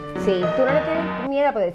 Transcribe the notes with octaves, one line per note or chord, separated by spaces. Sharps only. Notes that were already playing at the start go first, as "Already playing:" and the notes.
Already playing: D3 D5
F#3
D#2 D#5
D#2
F#2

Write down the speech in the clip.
Sí, tú no le tienes miedo al poder.